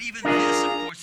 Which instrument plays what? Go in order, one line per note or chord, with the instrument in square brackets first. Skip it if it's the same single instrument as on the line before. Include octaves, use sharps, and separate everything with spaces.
[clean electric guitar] D4 F4 G#4 [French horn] A#4 [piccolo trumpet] A#5